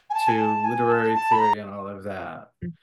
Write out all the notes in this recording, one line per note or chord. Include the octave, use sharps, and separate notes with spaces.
G#5
A5
G#5
A5
G#5
A5
A5
B5
A#5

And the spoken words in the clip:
to literary theory and all of that.